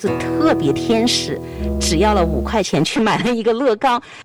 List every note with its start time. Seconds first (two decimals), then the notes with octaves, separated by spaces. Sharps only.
0.06 E2 B2
1.51 C#2